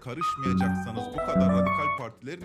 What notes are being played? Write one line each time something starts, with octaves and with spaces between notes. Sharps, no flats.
D#6
F#2
G5
B3
E5
F#2
D5
C#6